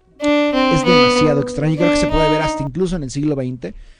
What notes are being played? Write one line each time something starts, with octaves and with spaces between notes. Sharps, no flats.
D4
C4
B3
D4
D#4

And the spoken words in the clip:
Es demasiado extraño. Yo creo que se puede ver hasta incluso en el siglo XX